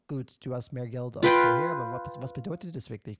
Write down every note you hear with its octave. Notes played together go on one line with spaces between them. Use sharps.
F4 B4 G5 C6